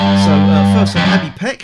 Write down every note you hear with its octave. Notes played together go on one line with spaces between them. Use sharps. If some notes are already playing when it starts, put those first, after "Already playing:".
Already playing: G2
F2
F#2